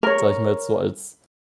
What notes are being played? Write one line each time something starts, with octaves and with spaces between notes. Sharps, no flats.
A#4 C#5